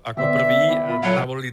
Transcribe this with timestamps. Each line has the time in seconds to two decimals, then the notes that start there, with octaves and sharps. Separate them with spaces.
0.17 D3 B3 G4 C5 D5 E5
0.69 E4 G4
0.89 F4 B5
1.03 F#3 F4 A4 F5 F#5